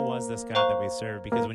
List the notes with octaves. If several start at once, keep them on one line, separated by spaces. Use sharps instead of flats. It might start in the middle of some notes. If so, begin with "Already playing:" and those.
Already playing: A#3 C5 F5
C5 F5 A#5 C#6 F#6
A#3